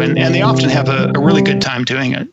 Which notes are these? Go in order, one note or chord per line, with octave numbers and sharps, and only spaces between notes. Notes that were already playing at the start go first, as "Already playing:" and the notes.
Already playing: E3 A4
C3
C3
C3
G3
G3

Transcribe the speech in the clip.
And, and they often have a, a really good time doing it.